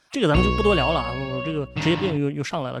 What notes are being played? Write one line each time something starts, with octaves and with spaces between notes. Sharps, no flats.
B1 C#5
G2 D#3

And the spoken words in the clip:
这个咱们就不多聊了啊，我这个职业病又又上来了。